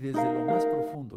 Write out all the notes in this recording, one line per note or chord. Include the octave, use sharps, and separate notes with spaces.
D#4 A#4 F5
D#4 A#4 F5